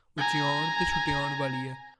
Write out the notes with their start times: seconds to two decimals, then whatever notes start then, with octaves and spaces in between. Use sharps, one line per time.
0.17 G#5 A#5